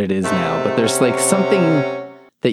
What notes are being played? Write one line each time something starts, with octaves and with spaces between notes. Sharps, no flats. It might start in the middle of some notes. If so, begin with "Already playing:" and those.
G#2 C3 D#3 A3
F#3 A3 C#4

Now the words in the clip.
it is now, but there's like something that